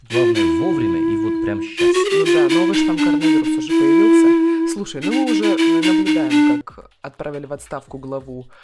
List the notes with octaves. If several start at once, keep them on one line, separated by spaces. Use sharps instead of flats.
F4
E4
F4
F#4
G#4
G4
F4
E4
D#4
D4
D#4
D#4
E4
D4
D#4
D#4
E4
E4
D#4
D#4
D4